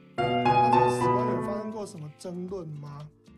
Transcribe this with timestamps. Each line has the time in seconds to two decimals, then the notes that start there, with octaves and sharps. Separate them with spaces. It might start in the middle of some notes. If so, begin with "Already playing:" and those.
0.18 B2 F5
0.45 B2 G#5
0.73 B2 A5
1.00 B2 B5
1.28 A3